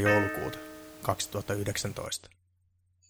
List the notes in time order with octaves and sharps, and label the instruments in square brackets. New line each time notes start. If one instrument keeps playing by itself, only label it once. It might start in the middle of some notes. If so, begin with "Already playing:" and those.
[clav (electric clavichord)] D#4 A4